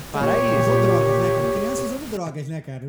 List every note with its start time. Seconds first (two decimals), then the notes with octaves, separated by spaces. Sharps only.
0.21 A#2 G4 C#5